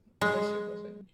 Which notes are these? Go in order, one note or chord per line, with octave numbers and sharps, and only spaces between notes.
G#3